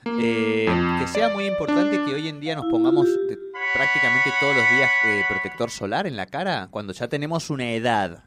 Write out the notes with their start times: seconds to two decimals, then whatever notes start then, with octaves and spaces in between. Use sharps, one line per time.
0.06 A#3
0.67 F2
1.15 D5
1.68 D4
2.46 F5
2.62 E4
2.85 F4
3.02 G4
3.56 C#5 F#5 B5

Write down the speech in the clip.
eh, que sea muy importante que hoy en día nos pongamos prácticamente todos los días eh, protector solar en la cara, cuando ya tenemos una edad,